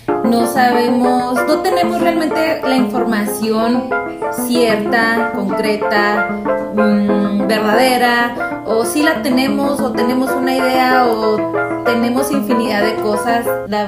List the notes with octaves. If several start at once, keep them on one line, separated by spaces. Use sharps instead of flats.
D4 F4 G#4
C4
F4 A4 D5
A3
D4 A4
C4
G#4 B4 D5
B3
F4 B4 D5 F5
F4
G#4 C5
A3
C4 E4
F4
A4 D5 F5
D4
A4 D5 F5
G#3
C4 F4 A4
G#3
C4 G#4
A3
E4 B4
C4
G#4 B4 F5
E4
A4 D5 F5
B3
E4 G#4
G#3
C4 F4
D4
A4 D5 F5
B3
D4 A4 E5
D4
A4 C5 F5
F4
A4 D5 F5
G#3
D4 A4 C5 E5
D4
G#4 C5 F5
G#3
B3 E4 G#4 C5
G#3
C4 E4
G#3
C4 F4 A4 C5
D4
A4 D5 F5
C4
E4 B4 D5 F5
D4
G#4 C5 E5
F4
B4 F5
A3
C4 E4
G#3
C4 E4
A3
E4 G#4 B4
C4
F4 B4 D5 F5
F4
A4 C5 F5
E4
G#4 C5 F5
E4
B4 E5
E4
G#4 D5 F5
E4
B4 D5 F5
C4
G#4 D5
G#3
B3 E4 B4 D5
C4
F4 B4 F5
F4
B4 F5
C4
G#4 C5 F5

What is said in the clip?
No sabemos, no tenemos realmente la información cierta, concreta, mm, verdadera, o si la tenemos, o tenemos una idea, o tenemos infinidad de cosas. La